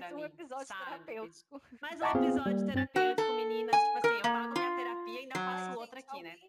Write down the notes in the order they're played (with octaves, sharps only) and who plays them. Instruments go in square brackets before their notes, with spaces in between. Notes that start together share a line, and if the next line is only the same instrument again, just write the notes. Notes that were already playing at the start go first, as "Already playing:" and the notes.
[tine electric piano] D#5 F#5 A5 A#5 C#6 D6
B3 C4 F4 G#4 F5
G3 A#3
G2 C4 A6
[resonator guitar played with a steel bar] F#4
A4
G#5
A#4
A#3
F4
F#3